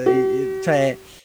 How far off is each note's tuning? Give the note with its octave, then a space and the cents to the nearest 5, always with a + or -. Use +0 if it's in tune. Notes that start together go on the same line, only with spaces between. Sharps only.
G4 -45